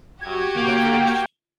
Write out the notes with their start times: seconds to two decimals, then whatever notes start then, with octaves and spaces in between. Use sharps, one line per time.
0.22 F#4 G4 G#6
0.56 A#3 G5